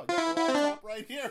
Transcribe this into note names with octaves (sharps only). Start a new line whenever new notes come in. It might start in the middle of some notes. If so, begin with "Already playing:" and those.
F4
E4
E4
C4
D4